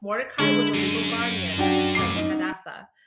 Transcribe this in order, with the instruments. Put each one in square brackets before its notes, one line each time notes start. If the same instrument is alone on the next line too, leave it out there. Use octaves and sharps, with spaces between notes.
[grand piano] D3 G#3 [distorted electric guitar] E4
[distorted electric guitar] F#2
[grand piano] D4 F#4 G5
F1 D6 C7
C#4 D#4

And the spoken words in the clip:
Mordecai was a legal guardian of his cousin Hadassah,